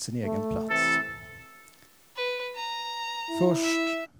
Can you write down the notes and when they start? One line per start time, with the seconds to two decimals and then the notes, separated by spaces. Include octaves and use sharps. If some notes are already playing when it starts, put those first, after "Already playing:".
0.23 A3
0.70 C3 E3 A4
2.16 B4
2.56 A#5
3.29 E4
3.63 E5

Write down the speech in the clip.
sin egen plats. Först